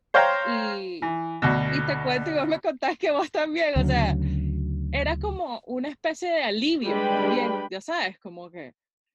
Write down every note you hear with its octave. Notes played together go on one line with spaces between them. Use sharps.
C5 C#5 F5 G5 A#5 C6
E3
D2 B2
D2 C#3 F#3
G3 G#3 D4 B4 G5 B5